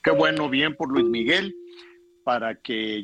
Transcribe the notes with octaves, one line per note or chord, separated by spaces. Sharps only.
C#5
F4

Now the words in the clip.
Qué bueno, bien por Luis Miguel, para que